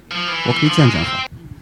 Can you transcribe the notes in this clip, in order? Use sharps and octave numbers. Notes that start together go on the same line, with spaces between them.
F3
E3
E3
F3
G3
G#3
A#3
C4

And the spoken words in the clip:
我可以这样讲法。